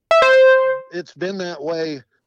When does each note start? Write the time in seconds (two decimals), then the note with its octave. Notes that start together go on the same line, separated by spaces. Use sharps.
0.11 E5
0.22 C5
0.33 C5